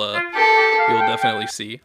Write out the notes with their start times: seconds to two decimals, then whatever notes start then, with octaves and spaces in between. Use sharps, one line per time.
0.14 F4
0.35 G4 A4
0.57 G4
0.79 F5
1.00 G5
1.22 G5